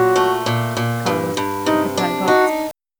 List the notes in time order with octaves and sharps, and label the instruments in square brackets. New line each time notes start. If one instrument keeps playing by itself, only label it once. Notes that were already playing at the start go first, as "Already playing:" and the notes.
Already playing: [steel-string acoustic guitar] A#2 F#3 [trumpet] F#4
[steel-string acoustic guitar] A3
A#2
A#2
G2
G2
[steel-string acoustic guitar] C3 [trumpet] D#4
[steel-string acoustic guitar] D4
[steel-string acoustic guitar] D#4 [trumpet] F#4